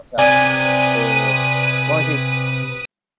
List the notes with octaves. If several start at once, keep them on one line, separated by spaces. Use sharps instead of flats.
C3 B4 D5 G#5 D#6